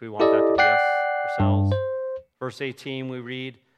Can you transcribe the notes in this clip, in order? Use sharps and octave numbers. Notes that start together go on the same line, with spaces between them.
E4 G4 A4 D5 D#5
D5 F#5 G5 F#6 C7
G2
C5